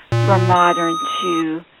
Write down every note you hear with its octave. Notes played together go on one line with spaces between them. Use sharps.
A#2
D#6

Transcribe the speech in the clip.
from modern to